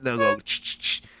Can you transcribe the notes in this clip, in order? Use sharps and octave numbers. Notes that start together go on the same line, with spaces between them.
C#5